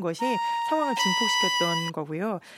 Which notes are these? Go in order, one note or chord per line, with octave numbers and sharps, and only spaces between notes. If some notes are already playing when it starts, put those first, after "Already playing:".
A#5
B5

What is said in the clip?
것이 상황을 증폭시켰던 거고요.